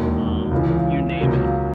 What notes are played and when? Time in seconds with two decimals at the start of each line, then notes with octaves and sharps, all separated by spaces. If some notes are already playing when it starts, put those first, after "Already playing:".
Already playing: E1 D#2 D#3 F#3
0.51 C#2 C#3 E3
1.19 C#2 C#3 F#3 A#3